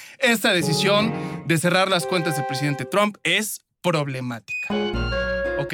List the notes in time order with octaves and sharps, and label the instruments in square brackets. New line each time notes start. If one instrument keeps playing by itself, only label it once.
[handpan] D3 F#3 G#4
[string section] F2 D#3
[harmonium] G4 C5 G5
[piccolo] D#7
[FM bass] G#3 [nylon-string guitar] F4 G#4 C#5 [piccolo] F#5
[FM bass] A#1 [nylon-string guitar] A#2 D#3 [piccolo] F6
[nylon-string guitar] F#3 [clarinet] C#5
[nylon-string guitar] D#4 F4 C5